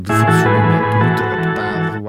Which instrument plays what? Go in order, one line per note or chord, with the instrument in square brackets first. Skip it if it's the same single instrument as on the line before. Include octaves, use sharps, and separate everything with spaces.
[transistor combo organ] A2 E4 G#4
E3 F#4 A4
A2 G#4 B4
E3
A2 G#4 B4
E3 F#4 A4
G#2
E3
G#2
E3